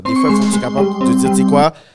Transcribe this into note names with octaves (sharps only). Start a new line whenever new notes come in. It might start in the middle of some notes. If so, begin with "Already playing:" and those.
C4 C6
C#6
G#3 C6
G#3
G3
C4
G3